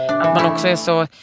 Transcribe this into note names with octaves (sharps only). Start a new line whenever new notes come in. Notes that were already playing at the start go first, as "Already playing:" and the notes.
Already playing: C3
D4
E3
A3 E4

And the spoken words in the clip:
Att man också är så